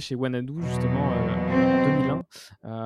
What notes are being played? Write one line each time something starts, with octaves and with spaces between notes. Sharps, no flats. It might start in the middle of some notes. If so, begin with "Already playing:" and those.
E2 B2 F#3
C4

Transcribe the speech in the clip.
chez Wanadu justement en, 2001,